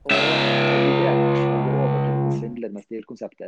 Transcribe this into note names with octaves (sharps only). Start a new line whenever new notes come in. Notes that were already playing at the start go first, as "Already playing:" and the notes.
C#2 E5